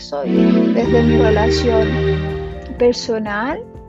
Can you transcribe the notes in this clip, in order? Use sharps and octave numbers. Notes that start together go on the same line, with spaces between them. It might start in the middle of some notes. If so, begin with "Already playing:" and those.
F#3 A3 B3 E4
D#2 D#3 G4 A#6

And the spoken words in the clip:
soy, desde mi relación personal